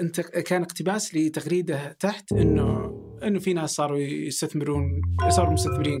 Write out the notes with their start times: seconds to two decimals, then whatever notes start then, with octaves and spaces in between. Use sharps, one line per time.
2.31 D1
4.74 F2
5.19 G#2 F#4 F5
5.67 C3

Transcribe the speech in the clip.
انت كان اقتباس لتغريدة تحت إنه إنه في ناس صاروا يستثمرون صاروا مستثمرين